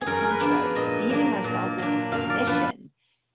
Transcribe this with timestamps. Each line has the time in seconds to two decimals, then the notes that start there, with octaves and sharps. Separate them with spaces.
0.01 G#4
0.06 F#2 A#4
0.21 A#4
0.30 B4
0.41 F3 B3 D4
0.75 A#2 D#5
1.10 F#3 A#3 D4
1.44 A#2
1.78 F#3 D4
2.12 F#2 F5
2.30 D5
2.46 F3 B3 D4 B4